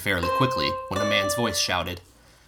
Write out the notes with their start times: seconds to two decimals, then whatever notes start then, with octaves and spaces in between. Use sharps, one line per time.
0.23 C5
0.96 D5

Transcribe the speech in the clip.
fairly quickly when a man's voice shouted,